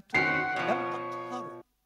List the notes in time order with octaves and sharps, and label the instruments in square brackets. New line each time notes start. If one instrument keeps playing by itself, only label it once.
[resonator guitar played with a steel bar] D#3 C4 C#4 [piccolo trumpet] F#5 [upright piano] C7
[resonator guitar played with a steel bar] B2 F3 [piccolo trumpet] C#5